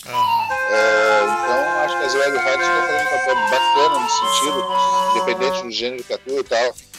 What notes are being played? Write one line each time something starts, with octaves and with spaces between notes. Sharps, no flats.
B5
A#5
A5
C5 G#5
F5
A4
F4
C5
F4
C5
F5
F4 F#5
C5
C5
C5
C5 B5
A#5
A5
F4 A#5
A4 B5
A4 A5
A#5
B5
F#3 C6
F#3
F#3 B5
F#3
F#3
F#3